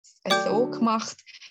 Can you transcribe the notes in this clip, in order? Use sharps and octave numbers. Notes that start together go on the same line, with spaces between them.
F#3 A3 D5 G5 D6 G6
D3 F#3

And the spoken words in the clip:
es so gemacht,